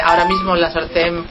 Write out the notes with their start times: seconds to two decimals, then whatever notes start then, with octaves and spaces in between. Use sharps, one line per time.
0.09 A5
0.20 A5
0.31 D6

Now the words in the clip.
ahora mismo la sartén